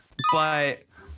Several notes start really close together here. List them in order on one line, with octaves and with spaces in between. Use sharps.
A6 D#6 B5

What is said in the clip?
But